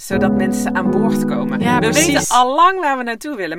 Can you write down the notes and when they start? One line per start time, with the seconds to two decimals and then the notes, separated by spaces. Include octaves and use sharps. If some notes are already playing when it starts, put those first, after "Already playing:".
0.10 C#2 C#3 G#3 B3
0.85 D#3 G#3 B3 F#4
1.60 F2 D#3 F#3